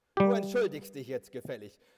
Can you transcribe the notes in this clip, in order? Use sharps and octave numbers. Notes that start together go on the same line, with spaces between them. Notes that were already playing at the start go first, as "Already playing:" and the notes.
G3 G4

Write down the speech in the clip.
Du entschuldigst dich jetzt gefällig.